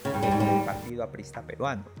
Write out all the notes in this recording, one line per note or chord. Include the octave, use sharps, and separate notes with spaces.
C#3
G2
G3
G#2
G3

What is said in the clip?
eh, por el partido aprista peruano.